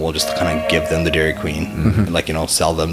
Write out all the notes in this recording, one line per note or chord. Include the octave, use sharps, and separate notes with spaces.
A#3 C#5 D#5
G#2